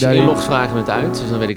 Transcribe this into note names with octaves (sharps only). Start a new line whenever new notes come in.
B2 G#3 C#4 E4
B1 B2 G#3 C#4 F#4